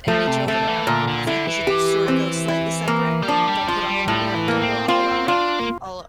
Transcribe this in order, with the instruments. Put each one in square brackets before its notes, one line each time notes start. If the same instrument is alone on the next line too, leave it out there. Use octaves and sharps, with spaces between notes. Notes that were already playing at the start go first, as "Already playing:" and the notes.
[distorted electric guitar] F3 [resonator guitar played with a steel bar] A3
[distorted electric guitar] C3
[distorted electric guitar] C3 [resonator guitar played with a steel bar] A3
[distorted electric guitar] E3
[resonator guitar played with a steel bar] A#2 [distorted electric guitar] D3
[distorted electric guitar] D3
[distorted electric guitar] D3 [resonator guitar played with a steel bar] E4
[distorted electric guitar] E3
[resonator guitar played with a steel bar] G4
C4
E4
A#3
[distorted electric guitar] G3
[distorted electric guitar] F3 [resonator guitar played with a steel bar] D4
[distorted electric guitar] G3
[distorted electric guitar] F3 [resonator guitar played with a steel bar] F4
[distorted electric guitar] G3
[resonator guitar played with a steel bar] A2 [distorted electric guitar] G3
[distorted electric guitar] E3
[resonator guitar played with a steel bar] A#3
[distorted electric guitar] C4
[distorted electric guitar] C4 [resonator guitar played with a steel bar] F4
[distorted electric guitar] D4 [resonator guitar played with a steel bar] F4
[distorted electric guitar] A#3